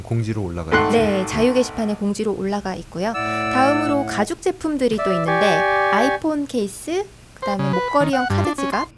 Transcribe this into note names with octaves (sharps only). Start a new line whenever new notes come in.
G#1 A3 F#5 C6 F#6
A2 E4 D5 F#5 E6
D5 E5
G4 D5 G#5 C#6
C5
C#3
B4
B5
D#3
F#5
G2
D4
C#4
C6